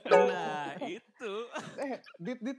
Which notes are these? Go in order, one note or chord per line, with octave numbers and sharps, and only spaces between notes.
G#4 B4 C#5 F#5 A5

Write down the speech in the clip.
Nah itu. Eh, dit dit